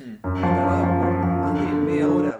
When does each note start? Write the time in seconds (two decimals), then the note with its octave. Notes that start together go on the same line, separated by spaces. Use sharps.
0.24 F#2
0.43 F3
0.64 F#2
0.83 F3
1.03 F3
1.23 F3
1.44 D3
1.64 D3
1.83 D3
2.02 F#3